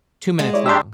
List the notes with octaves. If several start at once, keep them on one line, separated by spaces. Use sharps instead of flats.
G#3 F#5
E4 C#5 D5
D4 G4 G#4 A#5 C6 E6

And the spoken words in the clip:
two minutes long.